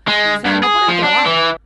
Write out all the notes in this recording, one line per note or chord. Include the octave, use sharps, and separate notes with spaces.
G#3
G2
G#4
F3
D4
E3